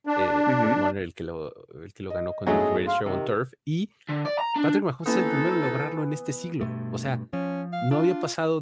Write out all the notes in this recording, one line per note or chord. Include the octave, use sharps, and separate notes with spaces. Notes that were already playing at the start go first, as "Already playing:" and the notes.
D4
D#5
B1 G#2 F#3 G#3 A3 D4 G#4 D#5
F5 C6
C3 D#3 G4
D3
D5
A#5
D4
C3 E3 A#3 B3 C#4 D#4 A4
G2 B2 A3
F3 C#4
F5
D4 F4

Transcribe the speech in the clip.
Eh, Kurt Warner el que, lo, el que lo ganó con el Greatest Show on Turf. Y Patrick Mahomes es el primero en lograrlo en este siglo. O sea, no había pasado